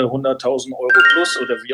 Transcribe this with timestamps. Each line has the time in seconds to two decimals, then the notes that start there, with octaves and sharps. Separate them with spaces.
0.90 G6
0.95 F6
1.00 F7
1.05 A#6
1.10 G7